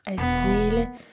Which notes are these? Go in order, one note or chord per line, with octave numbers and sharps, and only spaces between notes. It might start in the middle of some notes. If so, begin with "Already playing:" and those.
E1 B3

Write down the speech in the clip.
als Seele